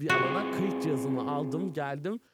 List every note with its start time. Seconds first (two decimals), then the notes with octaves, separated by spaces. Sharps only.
0.09 C4 F4 F#4 G#4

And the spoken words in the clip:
bir alana kayıt cihazımı aldım, geldim